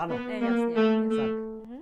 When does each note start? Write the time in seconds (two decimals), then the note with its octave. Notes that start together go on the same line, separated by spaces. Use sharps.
0.09 B3
0.42 A#3
0.76 A3
1.10 A3